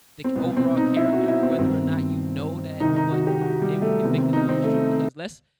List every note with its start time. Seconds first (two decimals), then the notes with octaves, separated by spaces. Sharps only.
0.24 C4
0.36 C2 B2 B3
0.57 C4
0.77 D#4
0.97 E4
1.13 F#4
1.28 E4
1.43 C4
1.51 B3
1.59 G2 D#3 C4
2.80 C2 C3 D#3 D#4
2.96 D#4
3.11 F#4
3.27 G4
3.41 F#4
3.62 G3
3.82 A3
4.03 C2 C3 D#3 B3
4.18 C4
4.33 D#4
4.49 C4
4.64 A3